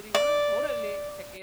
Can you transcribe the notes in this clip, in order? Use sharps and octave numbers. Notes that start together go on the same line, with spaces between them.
D5